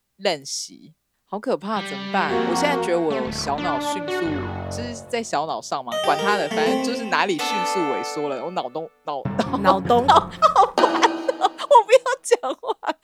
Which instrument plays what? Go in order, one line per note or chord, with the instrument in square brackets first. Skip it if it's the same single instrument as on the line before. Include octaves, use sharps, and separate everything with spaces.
[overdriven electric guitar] G3
[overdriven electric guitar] F2 [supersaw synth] A#3 F#4
[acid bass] A3
D1
D4
F#4
F#1
[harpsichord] D#5
G4
A#4
A3
C4
[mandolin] B3 D4 A4
[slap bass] C3 G3
F2 C#4
F#2 F3 F#3 A3
[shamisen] E3 D#4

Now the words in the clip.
练习。好可怕，怎么办？我现在觉得我有小脑迅速，就是在小脑上嘛，管他的，反正就是哪里迅速萎缩了，我脑东脑脑东好烦哦，我不要讲话，